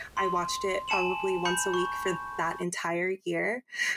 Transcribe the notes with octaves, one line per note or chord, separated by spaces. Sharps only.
C6
G#5 A5 C#7 E7 F#7
B5 G6 C#7
C#6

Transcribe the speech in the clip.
I watched it probably once a week for that entire year.